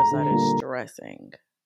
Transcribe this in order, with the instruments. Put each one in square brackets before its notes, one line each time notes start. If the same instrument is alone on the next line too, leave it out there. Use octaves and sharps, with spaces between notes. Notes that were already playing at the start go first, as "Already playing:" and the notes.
Already playing: [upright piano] A#5
[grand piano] D3
G3 A#3 F4